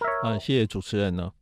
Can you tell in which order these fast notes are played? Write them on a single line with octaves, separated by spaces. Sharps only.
A#4 E5 C#5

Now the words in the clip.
呃，谢谢主持人呢。